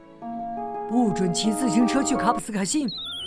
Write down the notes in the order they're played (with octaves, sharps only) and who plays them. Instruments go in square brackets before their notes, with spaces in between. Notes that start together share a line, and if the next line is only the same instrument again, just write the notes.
[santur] A#3
A#3
G#4
G#4
A#3
G#4
F5
D#4
D#4
G4
F5
C#5